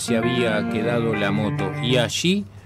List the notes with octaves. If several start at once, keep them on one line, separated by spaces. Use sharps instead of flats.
A#3
F3 F4
A#3
A#3
G3
D3
D3
D3 G4
D3
D3
D3 G4
D3
D3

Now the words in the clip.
se había quedado la moto y allí